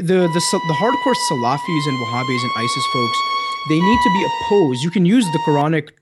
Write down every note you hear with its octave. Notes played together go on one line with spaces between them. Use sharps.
B5
C6
C#6
B5
A#5
A#5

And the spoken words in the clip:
the the the hardcore Salafis and Wahhabis and ISIS folks, they need to be opposed. You can use the Quranic